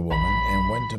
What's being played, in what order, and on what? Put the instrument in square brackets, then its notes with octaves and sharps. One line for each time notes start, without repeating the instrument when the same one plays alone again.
[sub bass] A#1 [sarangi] B5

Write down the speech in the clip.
woman and went to